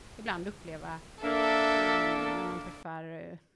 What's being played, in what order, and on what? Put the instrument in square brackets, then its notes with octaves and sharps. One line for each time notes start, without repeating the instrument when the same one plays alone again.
[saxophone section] A#3 D4 [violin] A4 [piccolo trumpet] E5